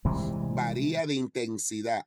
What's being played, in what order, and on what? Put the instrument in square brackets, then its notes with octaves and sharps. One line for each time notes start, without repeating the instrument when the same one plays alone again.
[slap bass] C3 E3 G3 G#3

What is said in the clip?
varía de intensidad.